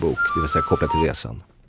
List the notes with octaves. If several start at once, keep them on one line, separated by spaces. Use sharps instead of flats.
F6
D6
E6
D6
A#5